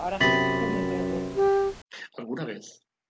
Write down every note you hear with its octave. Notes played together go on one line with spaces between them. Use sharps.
F#2 C3 B3 A6 B6 F#7
G4